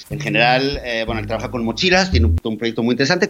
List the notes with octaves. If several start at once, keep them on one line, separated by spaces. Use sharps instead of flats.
D3
F4
G#1
F#3
E2